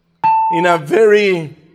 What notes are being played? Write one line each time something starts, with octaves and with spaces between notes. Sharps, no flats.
A5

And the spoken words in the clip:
in a very